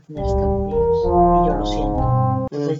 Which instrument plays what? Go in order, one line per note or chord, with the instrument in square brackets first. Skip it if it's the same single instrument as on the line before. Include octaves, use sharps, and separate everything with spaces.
[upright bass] D1 C2 [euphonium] G3
[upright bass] E2 E3 [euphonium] A#4
[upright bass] D#1 [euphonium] F3
[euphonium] G#2
[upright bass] G2 B2 [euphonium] C4